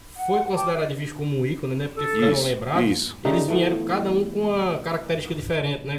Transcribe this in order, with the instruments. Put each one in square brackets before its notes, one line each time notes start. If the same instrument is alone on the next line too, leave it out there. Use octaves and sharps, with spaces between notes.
[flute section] F#5
G5 A5 D6
D5
[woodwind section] A4
[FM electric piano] C#3 F3 G3 A3 D#4
E3 A3 B3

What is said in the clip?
foi considerado e visto como um ícone, né? Porque ficaram Isso, lembrados. isso. Eles vieram cada um com uma característica diferente, né?